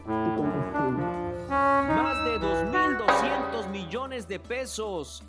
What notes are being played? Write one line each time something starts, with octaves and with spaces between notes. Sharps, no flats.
A2
F#2
D4
F3
C#4
D#4
E6
E3
F#4
C#3 G3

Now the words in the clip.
y con destino. Más de 2.200 millones de pesos.